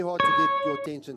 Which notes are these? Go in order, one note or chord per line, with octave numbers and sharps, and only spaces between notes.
C#5